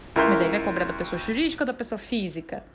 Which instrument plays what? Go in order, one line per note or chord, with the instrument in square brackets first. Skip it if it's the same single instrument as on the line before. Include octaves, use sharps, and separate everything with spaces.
[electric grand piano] C#2 E4 A#4 E5 C6 G6